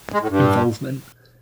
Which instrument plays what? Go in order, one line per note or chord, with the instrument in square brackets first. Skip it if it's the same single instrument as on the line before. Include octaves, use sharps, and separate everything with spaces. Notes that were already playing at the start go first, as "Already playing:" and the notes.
[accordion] G#3
A2
G2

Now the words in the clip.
involvement,